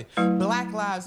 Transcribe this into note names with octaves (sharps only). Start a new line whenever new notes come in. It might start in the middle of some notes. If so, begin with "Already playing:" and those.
F#3 A3 E4 B4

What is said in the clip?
it. Black Lives